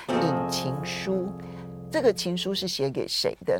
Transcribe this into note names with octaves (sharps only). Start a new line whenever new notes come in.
C2 F2 C4 G#4 A4